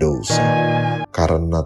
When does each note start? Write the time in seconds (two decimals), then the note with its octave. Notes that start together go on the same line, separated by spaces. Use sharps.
0.30 A#2 D#3 B4 D5 D#5 G#5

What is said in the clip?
dosa karena